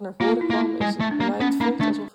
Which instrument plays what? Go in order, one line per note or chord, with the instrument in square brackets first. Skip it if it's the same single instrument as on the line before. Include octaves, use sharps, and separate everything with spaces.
[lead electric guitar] A#3 [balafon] F4
[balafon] E4
[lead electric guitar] A#3
[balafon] E4
[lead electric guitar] G#3
A3
[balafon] D4
[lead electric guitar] A#3
[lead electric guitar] B3 [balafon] C#4
[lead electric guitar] A#3 [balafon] D#4
[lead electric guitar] A3 [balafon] D4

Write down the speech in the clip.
naar voren kwam, is bij mij, het voelt alsof